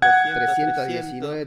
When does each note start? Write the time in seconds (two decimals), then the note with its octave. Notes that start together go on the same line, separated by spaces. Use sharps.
0.02 F#5 G#6